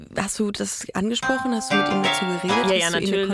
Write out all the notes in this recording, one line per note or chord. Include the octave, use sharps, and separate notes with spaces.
C4
D3 G4 F5
F4
A#4 C#5 E5 F5
A#3 B3 E4 G#4 G#5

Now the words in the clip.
hast du das angesprochen? Hast du mit ihm dazu geredet? Ja, Hast ja, du ihn natürlich.